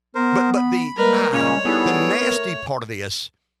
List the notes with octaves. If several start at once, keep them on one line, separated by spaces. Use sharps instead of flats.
B3 A#4 C5
B5
G3 G#3 A#3 A#4 B4
A#2 C#3 G3 G#3 A#3 C#4 C#5
G3 B3 D#4 E4 G#4 A4
A3 A#4